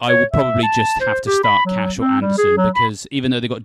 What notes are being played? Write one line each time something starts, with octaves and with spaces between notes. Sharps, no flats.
C#5
E5
A5
C5
G4
B5
F#3
C4
G3
G#4
F#3
B5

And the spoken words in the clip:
I will probably just have to start Cash or Anderson because even though they've got